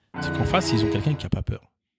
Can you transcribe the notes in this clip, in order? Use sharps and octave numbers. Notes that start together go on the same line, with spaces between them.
F2 D3 E4 G#4 A#5 F#6